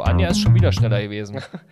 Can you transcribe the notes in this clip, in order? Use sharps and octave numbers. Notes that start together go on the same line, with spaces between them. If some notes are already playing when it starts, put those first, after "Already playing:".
F2
G#3
A#2
F#2
A#2